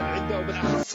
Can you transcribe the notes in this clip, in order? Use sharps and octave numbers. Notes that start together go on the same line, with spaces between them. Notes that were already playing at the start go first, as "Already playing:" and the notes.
Already playing: D#2 D#3 A#3 D#4
D3 G#3 D4 F4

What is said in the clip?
العدة وبالأخص